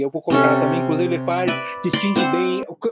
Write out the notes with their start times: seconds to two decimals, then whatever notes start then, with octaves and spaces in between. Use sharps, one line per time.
0.30 C3 C#4 A4
1.48 B4 D5 E5
1.93 D5 B5 C6
2.16 C4 C5 E5 F#5